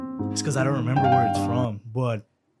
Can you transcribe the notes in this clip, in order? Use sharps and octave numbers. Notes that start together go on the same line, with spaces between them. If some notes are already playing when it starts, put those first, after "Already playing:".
Already playing: C4
G#2
D#3
G2 G5
F5
G5
G2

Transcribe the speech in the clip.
It's because I don't remember where it's from, but